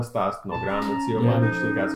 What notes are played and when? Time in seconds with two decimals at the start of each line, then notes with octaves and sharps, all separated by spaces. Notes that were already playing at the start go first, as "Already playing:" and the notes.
0.51 A5
0.69 C#4 A#5
1.22 F3
1.42 D#4 A4
1.62 C#4